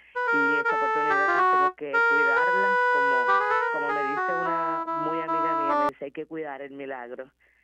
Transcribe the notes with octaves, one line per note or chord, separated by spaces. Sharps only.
B4
A#4
A#4
A4
G4
F4
F#4
A#4
B4
G4
G#4
A4
A#4
G#4
F#4
E4
E4
E4
D4